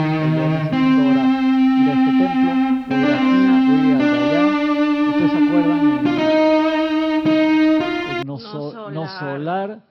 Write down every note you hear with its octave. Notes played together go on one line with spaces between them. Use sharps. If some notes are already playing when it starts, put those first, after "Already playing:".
Already playing: D#3
C4
C4
D4
C4
D4
F4
D#4
D#4
F4